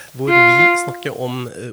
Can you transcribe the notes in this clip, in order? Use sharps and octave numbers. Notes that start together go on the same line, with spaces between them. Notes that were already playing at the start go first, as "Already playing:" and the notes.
F4